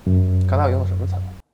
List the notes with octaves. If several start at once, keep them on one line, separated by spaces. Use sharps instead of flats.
F#2